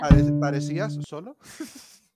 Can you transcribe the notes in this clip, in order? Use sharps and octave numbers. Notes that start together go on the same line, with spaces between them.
D3